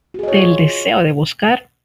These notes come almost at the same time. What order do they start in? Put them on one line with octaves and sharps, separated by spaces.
F#4 G#4 D#5 C#5 F4